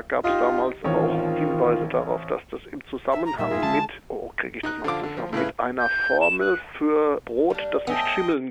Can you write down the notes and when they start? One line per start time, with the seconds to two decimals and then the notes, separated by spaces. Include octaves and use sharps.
0.24 D#4 F4 G4 D#5
0.84 A1 D#3 C4 F4 C#5
3.12 E5
3.25 A#5
3.38 A#2 G3 E5
3.50 A2 B3 F4 G#4 A#4
3.63 D3 G#3 A5
4.63 D#4 F#6
4.84 D3 F3 F4 D6
5.03 D3
5.17 F3
5.33 A2 C#3 E4 B4
5.79 G6
6.21 E7
6.40 F#6
7.50 G3 A#3 D4
7.87 A3 B3 C#5 D#5 E5 G5 G#5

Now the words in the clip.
gab es damals auch Hinweise darauf, dass das im Zusammenhang mit, oh, kriege ich das noch zusammen, mit einer Formel für Brot, das nicht schimmeln